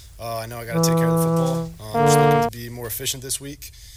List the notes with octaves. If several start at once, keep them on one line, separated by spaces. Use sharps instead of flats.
E3
D3 A#3